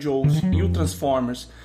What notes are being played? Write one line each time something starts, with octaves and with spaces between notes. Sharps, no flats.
D3
D#3
F#3
F2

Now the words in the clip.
Joe's e o Transformers,